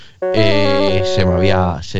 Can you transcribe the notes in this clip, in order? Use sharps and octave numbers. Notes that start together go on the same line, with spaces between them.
F#3
E4
D4
C#4
D4
F#3
F#3